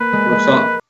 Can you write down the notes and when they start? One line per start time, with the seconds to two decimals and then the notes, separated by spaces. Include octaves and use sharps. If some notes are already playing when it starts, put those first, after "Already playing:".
Already playing: A#3 B4
0.13 G#3
0.32 G#3
0.52 A#3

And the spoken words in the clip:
Yoksa